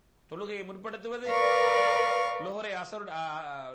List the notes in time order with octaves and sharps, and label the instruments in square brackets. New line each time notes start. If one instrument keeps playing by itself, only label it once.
[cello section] A#4 B4 D5 [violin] F5 C#6